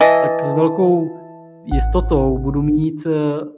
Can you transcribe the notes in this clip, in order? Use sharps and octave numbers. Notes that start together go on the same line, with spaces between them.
E3 D#5 E5 A5
A1 F#5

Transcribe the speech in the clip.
tak s velkou jistotou budu mít eh,